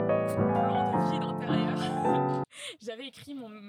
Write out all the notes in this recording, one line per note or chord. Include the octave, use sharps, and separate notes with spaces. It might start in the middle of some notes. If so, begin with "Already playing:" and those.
Already playing: A2 E3 G3 B3 D5 E5
C#5 D#5
A2 E3 G3 B3
G#5
F5 G5
F#5 G#5
D3 F3 A3 G#5 A#5
D3 F3 A3
F#5
G5
G#5
C#3 F#3 B3 G5 A5